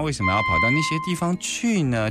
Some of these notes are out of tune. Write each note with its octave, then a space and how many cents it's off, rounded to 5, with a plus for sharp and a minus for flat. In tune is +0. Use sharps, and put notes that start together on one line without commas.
C6 -5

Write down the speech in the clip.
为什么要跑到那些地方去呢？